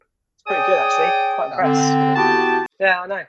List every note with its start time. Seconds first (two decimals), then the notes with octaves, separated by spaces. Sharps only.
0.47 G#4 C#5 D5 G5 G#5 D#6
1.61 D3 C4
2.16 B3 E4 F#4 G4 G5 A5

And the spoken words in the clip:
It's pretty good actually. Quite Sounds impressed. masculine. Yeah, I know.